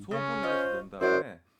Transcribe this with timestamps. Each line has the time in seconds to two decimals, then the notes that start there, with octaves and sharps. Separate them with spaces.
0.11 C#3 C#4
0.43 F4 C5 C#5 D#5
1.01 F#2 E4 F#4 C5 D5